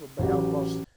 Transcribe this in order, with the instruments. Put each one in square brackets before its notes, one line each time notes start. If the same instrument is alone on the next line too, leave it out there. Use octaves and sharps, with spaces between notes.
[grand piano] A1 F#3 G4